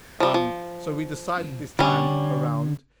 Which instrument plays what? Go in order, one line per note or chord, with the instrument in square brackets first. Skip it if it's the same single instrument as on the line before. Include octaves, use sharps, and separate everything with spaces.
[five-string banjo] F3 G3
F3
[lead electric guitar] D3 [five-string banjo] G3 C#4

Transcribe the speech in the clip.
Um, so we decided this time around